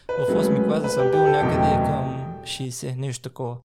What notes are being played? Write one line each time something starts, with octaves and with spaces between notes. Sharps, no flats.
B4
C#2 C#3 F#3 A3
B4
G4
G4
A4
F#1 E2 B2 A3 G5